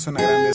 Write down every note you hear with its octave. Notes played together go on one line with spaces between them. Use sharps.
G#4